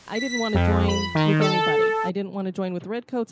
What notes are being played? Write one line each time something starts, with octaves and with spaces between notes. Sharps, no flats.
B6
F2
B5
D#3
A4